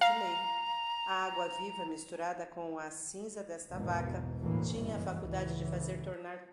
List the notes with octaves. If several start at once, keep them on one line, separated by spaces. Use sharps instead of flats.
F5 A#5
G#1 E2 G#2 B2 E3
D2 A2 E3 A#3
G1 F#2 C#3 E3 G#3
C#2 A2 E3